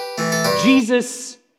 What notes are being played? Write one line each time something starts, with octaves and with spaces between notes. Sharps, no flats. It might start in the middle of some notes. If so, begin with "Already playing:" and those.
Already playing: G4 B4
E3 A3
A4
G2 G4 B4